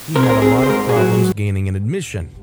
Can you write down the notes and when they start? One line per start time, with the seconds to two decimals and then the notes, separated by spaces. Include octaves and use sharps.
0.16 C4 A#4
0.23 G#4
0.29 A#4
0.42 C4 G#4
0.63 C5
0.69 G#2 A#4
0.89 G#4
0.96 F#3 F#4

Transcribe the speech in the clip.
he had a lot of problems gaining an admission.